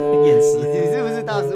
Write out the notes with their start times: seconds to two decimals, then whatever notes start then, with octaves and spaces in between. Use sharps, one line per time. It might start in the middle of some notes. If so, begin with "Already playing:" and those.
Already playing: D3
0.56 D3
1.25 C#3